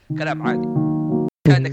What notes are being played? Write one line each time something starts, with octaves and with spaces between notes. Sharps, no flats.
D#3
F#3 A#3
D#3
F#3 A#3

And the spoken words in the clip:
كلام عادي. كأنك.